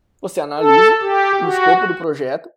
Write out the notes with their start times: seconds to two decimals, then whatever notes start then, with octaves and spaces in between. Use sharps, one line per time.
0.58 A4
1.02 G4
1.44 F#4